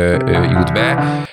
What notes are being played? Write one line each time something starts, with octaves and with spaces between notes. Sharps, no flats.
C3
C2
C2
E3
D3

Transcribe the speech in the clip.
jut be.